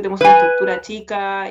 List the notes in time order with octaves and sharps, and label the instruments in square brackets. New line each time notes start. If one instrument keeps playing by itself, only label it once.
[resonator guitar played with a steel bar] B4 G#5